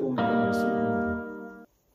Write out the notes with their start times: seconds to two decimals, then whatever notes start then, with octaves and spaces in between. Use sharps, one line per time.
0.18 G3 A#3 D#4